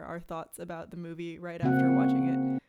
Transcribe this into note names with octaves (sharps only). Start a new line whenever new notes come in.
C#3 A#3 C4 F#4 F#5